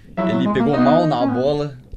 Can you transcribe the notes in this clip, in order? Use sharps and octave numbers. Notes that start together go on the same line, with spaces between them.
F#3 E4 E5
F#3
G#3
A#3
B3 D#4 D#5
C#4
B3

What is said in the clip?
ele pegou mal na bola,